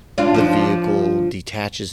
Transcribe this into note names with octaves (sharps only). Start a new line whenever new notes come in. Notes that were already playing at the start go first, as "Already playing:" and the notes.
D4 F4
F3 D4